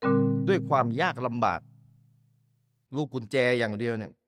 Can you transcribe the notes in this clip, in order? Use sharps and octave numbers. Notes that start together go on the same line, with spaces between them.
A#2 D3 G3 C4 A#4